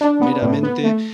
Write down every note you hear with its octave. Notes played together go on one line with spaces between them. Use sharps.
D4
B3
A2
B3
A3